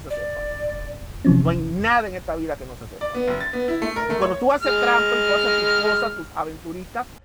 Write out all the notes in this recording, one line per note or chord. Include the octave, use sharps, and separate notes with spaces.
D5
C3 E3 F3 C4 C#4
D5
B3
F#1
A6
B3
E4
A3
A#4
A3
C#5
G#3 F6